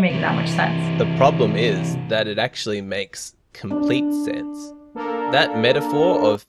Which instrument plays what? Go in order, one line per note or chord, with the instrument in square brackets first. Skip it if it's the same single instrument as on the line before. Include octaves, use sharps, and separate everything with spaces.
[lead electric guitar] C3 E3
[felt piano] D4
[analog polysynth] A#3 D4 A4 A#4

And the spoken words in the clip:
make that much sense. The problem is that it actually makes complete sense. That metaphor of